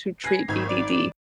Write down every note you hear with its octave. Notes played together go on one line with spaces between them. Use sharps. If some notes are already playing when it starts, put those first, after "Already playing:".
B4 G#5 A#6 C7
G#1 D#3 A3 D#4 G#6
D5 D6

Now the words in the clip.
who treat BDD